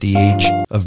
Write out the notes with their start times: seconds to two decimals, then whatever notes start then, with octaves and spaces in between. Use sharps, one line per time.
0.15 G2 F5
0.30 F3
0.44 F5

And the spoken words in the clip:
the age of